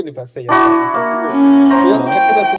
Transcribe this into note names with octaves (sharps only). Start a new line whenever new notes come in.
D4 E4 F#4
A#3
C#4
C5 A#5 C#6
G5